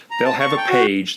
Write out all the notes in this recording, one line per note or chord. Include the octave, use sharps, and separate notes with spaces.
A#5
A5
C#6
G5
F#4